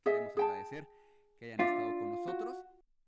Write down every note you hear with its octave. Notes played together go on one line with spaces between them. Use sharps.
G#4 D#5 E5
G#4 G5 A5
D4 F4 D5 E5
F#4